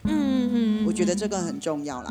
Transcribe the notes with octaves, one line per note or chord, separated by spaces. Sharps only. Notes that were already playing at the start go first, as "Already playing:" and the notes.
G#3 A#3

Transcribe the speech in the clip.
嗯嗯，我觉得这个很重要啦。